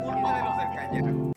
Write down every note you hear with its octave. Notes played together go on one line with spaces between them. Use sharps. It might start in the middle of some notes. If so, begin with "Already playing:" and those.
Already playing: F2 C3 G3 B3 E5 F5
G5
A5
A5
D2 C3 F3 A3